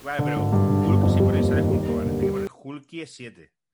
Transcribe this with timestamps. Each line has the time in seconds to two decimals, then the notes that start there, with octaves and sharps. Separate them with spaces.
0.19 D3
0.36 G#1
0.53 G2
0.69 D3
0.87 G1
1.03 F2
1.20 G3
1.37 D#2
1.54 D#3
1.71 G3
1.88 D#2
2.06 D3
2.23 G3